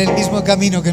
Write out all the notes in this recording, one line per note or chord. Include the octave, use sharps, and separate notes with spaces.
D#3 F3 F#3 G#3 A#3 C#4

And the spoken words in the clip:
el mismo camino que